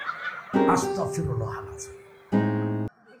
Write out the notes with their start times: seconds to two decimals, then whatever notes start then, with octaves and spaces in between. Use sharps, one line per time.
0.53 C4 C#4 D#4 G4 G#4 A#4
0.82 G4
2.32 A2 G#3 C4 D#4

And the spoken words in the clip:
Astagfirullahaladzim.